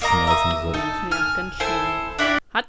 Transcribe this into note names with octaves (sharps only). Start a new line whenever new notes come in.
A#3 D#5 A#5
E5 D#6
D#4 A4
G#5 F6
E4 A4 C5 G#5
D4 E4 G4 D5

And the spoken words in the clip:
schmeißen. oh, So. ja, finde ich auch ganz schlimm. Hat